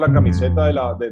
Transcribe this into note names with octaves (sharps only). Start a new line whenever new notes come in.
C#3
G2
F2